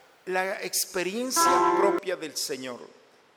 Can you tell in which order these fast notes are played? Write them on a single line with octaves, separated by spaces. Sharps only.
E4 G3 F3